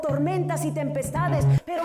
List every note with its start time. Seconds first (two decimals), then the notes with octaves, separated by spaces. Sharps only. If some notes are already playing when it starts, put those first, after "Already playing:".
0.09 D3
1.04 D3
1.15 D3
1.28 C#3
1.39 C#3